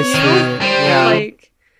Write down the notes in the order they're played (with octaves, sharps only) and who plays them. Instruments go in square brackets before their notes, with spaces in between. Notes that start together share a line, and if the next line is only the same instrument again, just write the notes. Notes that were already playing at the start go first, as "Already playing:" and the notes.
Already playing: [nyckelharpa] C#5
[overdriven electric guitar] D#3
[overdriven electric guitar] G3 [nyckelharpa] C5
[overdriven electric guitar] F3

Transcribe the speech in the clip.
about you sweet. Yeah. like